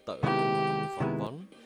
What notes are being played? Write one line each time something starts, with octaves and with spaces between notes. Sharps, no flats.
C3 D#3 G#3 B3 E4 G4
C3 D#3 G#3 B3 E4